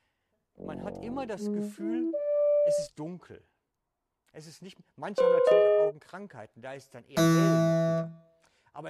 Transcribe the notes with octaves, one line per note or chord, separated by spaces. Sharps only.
F#1
G#3
E4
D5
B4 C5
G#4 D#5
E3